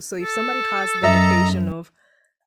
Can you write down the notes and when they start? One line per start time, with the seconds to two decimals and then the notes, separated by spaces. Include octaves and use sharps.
0.21 A4
1.04 F#2 D#5 E5 A#5